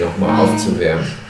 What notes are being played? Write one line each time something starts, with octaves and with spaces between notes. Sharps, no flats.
A2 D#4